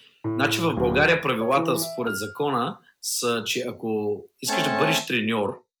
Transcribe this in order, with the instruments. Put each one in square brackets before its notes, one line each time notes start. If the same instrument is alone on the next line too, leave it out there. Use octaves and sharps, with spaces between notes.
[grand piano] A2
D1
D7
C#5
E3
E5
F6
[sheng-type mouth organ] A3 C4 C#4 C#5 A5